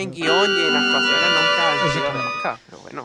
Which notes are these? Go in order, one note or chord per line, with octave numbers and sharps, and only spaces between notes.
G4 F6 F#6
G3 B3
B4 D5
D#6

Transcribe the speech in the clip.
en guion y en actuaciones nunca han sido de. Oscar, pero bueno.